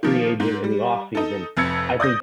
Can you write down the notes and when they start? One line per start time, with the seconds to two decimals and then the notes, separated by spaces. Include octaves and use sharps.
0.03 D#3 F3 A#3
0.40 G#2
0.64 G3
1.15 D#4 A4
1.57 F1 F2 E6 G#6 C#7
2.00 D5 D#6 G6 A#6